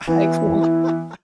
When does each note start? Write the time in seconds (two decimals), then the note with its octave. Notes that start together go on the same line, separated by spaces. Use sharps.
0.07 E3 B3 E4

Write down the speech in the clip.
Like, cool.